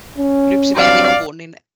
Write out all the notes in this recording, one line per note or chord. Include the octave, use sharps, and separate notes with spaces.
C#4
G2 F#3 C4 D5 F5